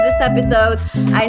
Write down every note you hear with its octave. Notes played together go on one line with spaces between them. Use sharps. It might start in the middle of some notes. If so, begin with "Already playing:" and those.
Already playing: E5
C3 G#3 C4
E2
C3 G#3 C4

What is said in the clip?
this episode. I